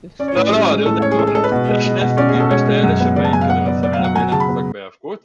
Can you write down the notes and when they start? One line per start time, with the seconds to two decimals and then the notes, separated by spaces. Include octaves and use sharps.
0.19 C#4 D5
0.28 C#5
0.36 A2 B4
0.53 C#4
0.70 G#3
0.85 A2 A4
1.02 C#4 C#5
1.11 G#4
1.19 G#3 A4
1.27 G#4
1.35 G#3 A4
1.44 B4
1.52 B2
1.68 G#3
1.85 G#3
2.01 B2
2.17 C#4 D5
2.29 G#4
2.34 B2
2.40 A4
2.51 G#3 C#5
2.67 G#3
2.83 F#2
3.00 B3
3.16 C#3 D5
3.24 A5
3.33 F#2 G#5
3.41 F5
3.49 B3 F#5
3.66 B3 D5
3.83 B3 D5
3.93 F5
3.99 F#3
4.04 F#5
4.16 F#3 G#5
4.32 C#3 A5
4.40 B5
4.48 B3